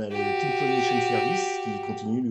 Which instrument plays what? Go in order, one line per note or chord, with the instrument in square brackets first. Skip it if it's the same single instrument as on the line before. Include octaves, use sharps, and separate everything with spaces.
[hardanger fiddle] F#4 G4